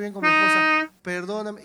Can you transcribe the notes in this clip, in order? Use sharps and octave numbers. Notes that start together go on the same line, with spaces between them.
D#4